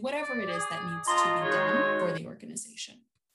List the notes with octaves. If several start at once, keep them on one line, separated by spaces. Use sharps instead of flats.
D5
G#4
F4 D#5 A5 A#5 C6
D#3 F#3 G#3 C#5